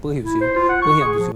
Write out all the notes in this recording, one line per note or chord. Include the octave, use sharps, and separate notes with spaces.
E4
C5
F4
F#5
C#6
G#4
F3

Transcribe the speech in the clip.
põhjusi, põhjendusi